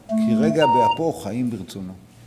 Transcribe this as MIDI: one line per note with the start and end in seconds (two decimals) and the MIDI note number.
0.11 0.49 57
0.61 0.91 82